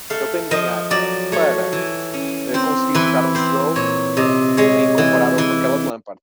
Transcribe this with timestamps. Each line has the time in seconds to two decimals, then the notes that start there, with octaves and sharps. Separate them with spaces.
0.10 A3 F5
0.51 F3 D#5
0.91 F#3 D5
1.32 A3 C#5
1.73 E3
2.14 C#4
2.54 C4 C5
2.95 E3 B4
3.35 C4 C5
3.76 A#2 C#5
4.17 C3 D#5
4.57 G#3 C#5
4.98 E3
5.38 E3